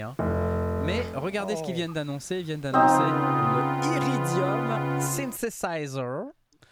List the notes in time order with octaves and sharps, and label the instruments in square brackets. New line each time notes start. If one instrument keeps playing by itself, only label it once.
[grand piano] F1
[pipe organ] C#3 B3 F4 [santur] C4 D#4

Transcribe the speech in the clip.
hein. Mais regardez ce qu'ils Oh. viennent d'annoncer. Ils viennent d'annoncer Oh. le Iridium Synthesizer.